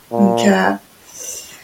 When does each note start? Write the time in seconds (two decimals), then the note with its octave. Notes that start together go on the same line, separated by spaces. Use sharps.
0.12 A#2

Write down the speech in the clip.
Donc euh,